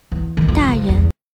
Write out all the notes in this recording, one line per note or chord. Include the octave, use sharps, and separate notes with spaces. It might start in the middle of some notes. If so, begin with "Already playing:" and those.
E2
D#3
F2
F#1
E2